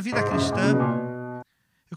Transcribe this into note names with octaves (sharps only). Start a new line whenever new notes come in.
G#2
G#2
F#2
G#2
A#2
C#3
B2
A#2
B2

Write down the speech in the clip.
vida cristã, eu